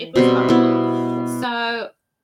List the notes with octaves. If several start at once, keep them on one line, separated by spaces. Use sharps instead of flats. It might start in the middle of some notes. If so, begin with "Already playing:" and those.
B2 G3 C4
B3 E4